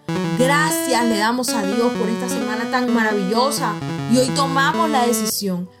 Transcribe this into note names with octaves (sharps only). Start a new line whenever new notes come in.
E3
F#3
E3
E3
E4
E4
C#4
C#4
B3
F#3
C#4
B3
A3
B3
A3
E3
C#3
E3
C#3
E3
A3